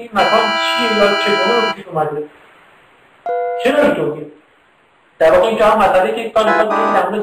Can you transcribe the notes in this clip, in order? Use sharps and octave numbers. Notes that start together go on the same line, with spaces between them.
E4 G5 B5 F6
B4 F5
E4 F4 B4 E5 G#5
G#3 D4 E4 G4 D#6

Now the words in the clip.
این مکان چیه یا چگونه به وجود اومده. چرا اینطوریه در واقع اینجا هم مسئله که کار می‌خواد که در مورد